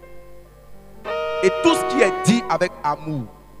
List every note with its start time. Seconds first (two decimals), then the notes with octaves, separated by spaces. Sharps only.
1.04 A#4 D#5
1.66 F#4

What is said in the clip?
Et tout ce qui est dit avec amour